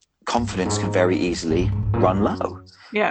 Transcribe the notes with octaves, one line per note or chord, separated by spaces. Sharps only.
G#2
F#2
G#2
F#2
G#2
G#2
G#2
G#2
A#2
G#2
F#2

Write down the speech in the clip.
confidence can very easily run low. Yeah.